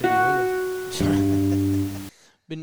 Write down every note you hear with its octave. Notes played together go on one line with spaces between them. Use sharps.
F#4
G2